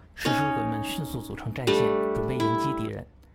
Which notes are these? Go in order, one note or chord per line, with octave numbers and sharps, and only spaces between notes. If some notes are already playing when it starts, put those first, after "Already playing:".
C#4 D#4 C#5
G3 A3 D4
E4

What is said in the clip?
食尸鬼们迅速组成战线，准备迎击敌人。